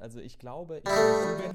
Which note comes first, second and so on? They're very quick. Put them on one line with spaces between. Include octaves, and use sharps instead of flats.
G3 E4 D#4 A3